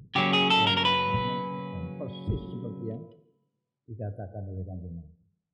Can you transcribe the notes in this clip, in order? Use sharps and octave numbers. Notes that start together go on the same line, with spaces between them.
C#3 F#3 A#3 C#4 G4
G#4
A4
A#4
A#4
B4